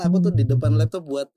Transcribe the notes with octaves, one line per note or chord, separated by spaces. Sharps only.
F3
F#3
F3
A2
B2
A2